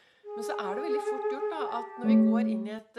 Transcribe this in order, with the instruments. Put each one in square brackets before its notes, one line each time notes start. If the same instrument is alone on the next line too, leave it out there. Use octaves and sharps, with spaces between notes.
[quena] G#4
[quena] G4 [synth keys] A5
[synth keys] A3 C#5